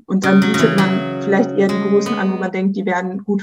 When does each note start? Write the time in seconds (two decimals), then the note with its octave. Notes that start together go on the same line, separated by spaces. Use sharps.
0.23 C#3
0.42 F#3
0.54 C#3
0.59 E3
0.78 F#3
1.69 G#3
2.06 B3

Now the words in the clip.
Und dann bietet man vielleicht eher die Größen an, wo man denkt, die werden gut